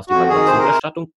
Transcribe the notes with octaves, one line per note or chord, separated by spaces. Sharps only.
F2 F#4
D#3 G#4
C3 C5
A#4